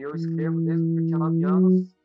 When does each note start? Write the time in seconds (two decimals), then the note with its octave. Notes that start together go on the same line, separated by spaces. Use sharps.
0.14 E3
1.43 F#3